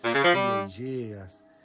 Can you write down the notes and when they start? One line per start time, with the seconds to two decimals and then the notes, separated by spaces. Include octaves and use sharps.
0.04 A#2
0.14 C#3
0.24 F3
0.34 G3